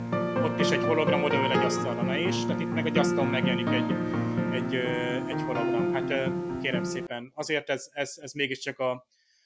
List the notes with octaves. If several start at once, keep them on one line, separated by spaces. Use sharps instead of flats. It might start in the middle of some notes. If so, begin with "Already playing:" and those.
Already playing: A#2 F3
F3 D5
A#2 C5
F3 D5
A#2 D5
F3 C5
A#2 A#4
F3 G#4
A#2
F3
A#2
F3
A#2
F3
A#2
F3
A#2 D#4
F3
A#2
F3
C3
D#3
C3
D#3
C3 F4
F3
C3
F3
C3
F3